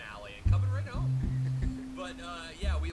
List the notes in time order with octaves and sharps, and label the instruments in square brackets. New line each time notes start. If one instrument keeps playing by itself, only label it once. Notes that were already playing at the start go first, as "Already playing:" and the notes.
[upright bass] G2
C3
C3
C4
D2